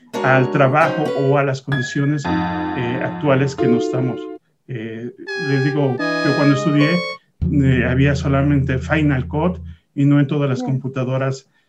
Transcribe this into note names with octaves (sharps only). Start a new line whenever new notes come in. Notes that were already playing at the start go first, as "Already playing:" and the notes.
G#3 D4 F#4 A#4 C#5
F3 F#3 C#4 D#4 C5
C#4 B4
G#6
F2 G#2
D#4 F4 F#4 A4
G4 G#5
E3 D4 D#5 G#5
G#3
A4 C5 D5 C#6
E2 C#3 F3 F#3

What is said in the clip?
al trabajo o a las condiciones actuales que no estamos. Eh, les digo, yo cuando estudié eh, había solamente Final Cut y no en todas las computadoras